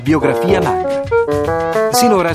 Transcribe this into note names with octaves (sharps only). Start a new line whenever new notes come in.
A#2
D2
F#4
C#4
A#4
D3
E3
A3
B3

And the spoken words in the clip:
biografia manga. Sinora